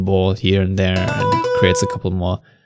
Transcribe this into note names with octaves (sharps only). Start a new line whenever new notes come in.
E4
D4
B4
E4
B4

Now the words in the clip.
ball here and there and creates a couple more